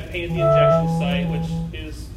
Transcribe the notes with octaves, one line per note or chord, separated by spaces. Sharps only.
E3
D3 E5
E3
F3
E3
E3